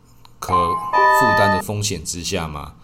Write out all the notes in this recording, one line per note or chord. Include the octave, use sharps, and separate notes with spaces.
G5 G#5 C6
G4 D#5 G#5 A5 B5